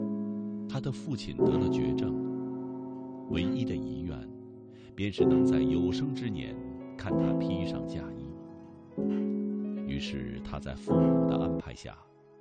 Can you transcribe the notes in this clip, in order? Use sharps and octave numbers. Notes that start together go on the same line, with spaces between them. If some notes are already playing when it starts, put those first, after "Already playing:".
Already playing: A2 G#3 C#4 E4
C3 F#3 A3 D#4
A2 F#3 C4
C3 F#3 C4 F#4 A4
E3 A3 C4 E4
G#3 C#4 F#4
E3 A3 C4 E4 G#4